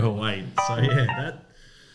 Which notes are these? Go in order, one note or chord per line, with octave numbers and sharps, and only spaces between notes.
D5 G5 B5 D#6
D#3 B3
E5
F5 G5 A5 A#5